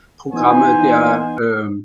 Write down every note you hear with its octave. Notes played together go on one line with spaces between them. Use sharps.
E3 B3 D#4 G#4 C5 G#5